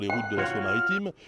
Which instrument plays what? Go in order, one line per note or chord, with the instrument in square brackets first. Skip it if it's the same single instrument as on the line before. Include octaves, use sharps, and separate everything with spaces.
[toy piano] G5 [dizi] F#6
[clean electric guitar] F4 F#4 C#5 [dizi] G#6
[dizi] F6